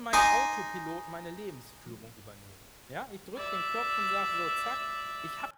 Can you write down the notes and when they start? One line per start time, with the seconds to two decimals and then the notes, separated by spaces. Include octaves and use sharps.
0.13 D#4 G#5 C6 D6 D#6
3.36 D5 E5